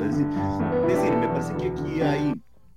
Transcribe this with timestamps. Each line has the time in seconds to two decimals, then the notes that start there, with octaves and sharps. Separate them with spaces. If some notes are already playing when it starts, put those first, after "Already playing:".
Already playing: G2 D3 A3
0.12 D3
0.36 G2
0.59 E2 A3
0.72 B3
0.83 B2 B3 E4
0.94 D4 G4
1.07 B2 E4 A4
1.30 E2
1.54 D2
1.78 D3
2.01 D3 D4 G4